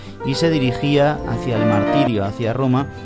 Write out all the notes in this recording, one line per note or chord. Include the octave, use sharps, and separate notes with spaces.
A#4
G3 B4
A#3
D3
F3
F3 D4 D5
A#3 D#4 D#5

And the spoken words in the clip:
y se dirigía hacia el martirio, hacia Roma,